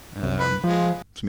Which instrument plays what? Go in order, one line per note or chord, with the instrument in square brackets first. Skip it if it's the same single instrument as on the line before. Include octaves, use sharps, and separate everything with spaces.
[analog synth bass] C2
[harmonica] B4
[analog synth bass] F3 [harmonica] G#3 F4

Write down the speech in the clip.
Eh, som